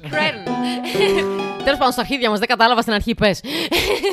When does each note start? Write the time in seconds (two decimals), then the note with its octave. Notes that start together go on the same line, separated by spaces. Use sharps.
0.13 G5
0.47 B3
0.95 G3
1.39 G#5
1.60 F#5